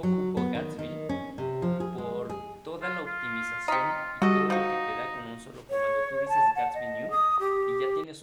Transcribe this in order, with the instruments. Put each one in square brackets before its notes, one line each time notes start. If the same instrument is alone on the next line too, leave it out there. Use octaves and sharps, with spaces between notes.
[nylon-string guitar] F#3
B3
D#3
D#3
C#4
C3
F3
G#4
G#3
G#4
[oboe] F4
F4
[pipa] C4 D#4 [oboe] F4 [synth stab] D#6 B6 C#7
[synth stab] G3 [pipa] F#4 A4 [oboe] D#5
[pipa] F3 F#4 [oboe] D#4
[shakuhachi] C#5
A5
F#5
D#5
D#6
G4